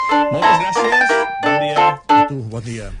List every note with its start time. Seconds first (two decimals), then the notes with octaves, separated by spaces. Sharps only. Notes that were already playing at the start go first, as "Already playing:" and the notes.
Already playing: C6
0.09 D4 A4
0.42 C4 E4 A4 A#5
0.75 A#3 D4 F4
0.84 A#5
0.92 A5
1.01 G5
1.09 A#3 E4 G4
1.43 D4 A4
1.76 C4 F4 A4
2.09 D4 A4